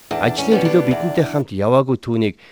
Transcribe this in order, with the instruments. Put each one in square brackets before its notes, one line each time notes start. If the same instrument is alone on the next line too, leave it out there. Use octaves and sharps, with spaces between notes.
[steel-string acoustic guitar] E2 D4
C#4
B2 G3 B3
D4
E2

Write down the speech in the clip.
ажлын төлөө бидэнтэй хамт яваагүй түүнийг